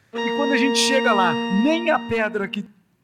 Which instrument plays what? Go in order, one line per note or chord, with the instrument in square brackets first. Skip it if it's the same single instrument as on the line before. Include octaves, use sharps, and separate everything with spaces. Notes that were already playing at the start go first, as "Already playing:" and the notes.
[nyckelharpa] A#3 A#5